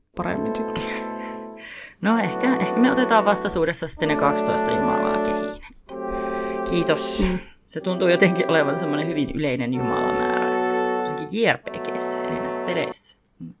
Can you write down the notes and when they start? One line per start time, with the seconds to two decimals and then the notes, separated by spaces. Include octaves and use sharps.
0.16 B2 A3 E4 A4 C5
2.08 A2 F#3 B3 D4 F#4
3.99 F#3 A3 D4
5.90 F#3 A3 C4 G4
7.81 F#3 C4 E4 G4
9.73 F#3 B3 F#4 A4
11.64 B2 F#3 A3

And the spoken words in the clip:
paremmin sitten. No ehkä, ehkä me otetaan vastaisuudessa sitten ne 12 Jumalaa kehiin. Että kiitos. Hmm. Se tuntuu jotenkin olevan semmoinen hyvin yleinen Jumalamäärä, että varsinkin JRPGissä, eli näissä peleissä.